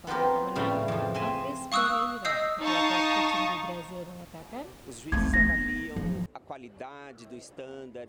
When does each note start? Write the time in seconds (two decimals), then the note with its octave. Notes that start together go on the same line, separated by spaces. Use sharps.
0.07 B3 C4 F4 G4 A#4
0.55 A2 C#3 G3 A3
0.88 F2 F3
1.14 C4 E5 G#5
1.72 F5 C#6 D#6 E6 F#6
2.25 D#5 D#6 E6 G6 C7
2.61 D#4 F5 A5 C#6 D#6
5.12 A3 C4 G#6
5.33 B3 A#6
5.96 F3